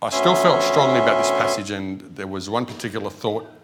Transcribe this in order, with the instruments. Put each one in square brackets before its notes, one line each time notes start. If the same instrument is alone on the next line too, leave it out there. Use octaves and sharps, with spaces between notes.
[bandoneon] D2 B3 C#4 E5 G#5 C6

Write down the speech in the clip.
I still felt strongly about this passage, and there was one particular thought